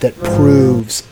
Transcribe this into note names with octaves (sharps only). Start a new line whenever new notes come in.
G#1 G#2 F3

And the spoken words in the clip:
that proves